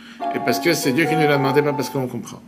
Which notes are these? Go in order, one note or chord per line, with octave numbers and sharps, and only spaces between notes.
D4 F#4 F5 G#5
C#4
B4
C#4 A4 A#4 F#5
G4 G5 A5
A5